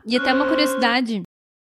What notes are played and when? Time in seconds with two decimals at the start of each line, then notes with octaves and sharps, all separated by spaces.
0.16 C#4 C5 C#6 F6 F#6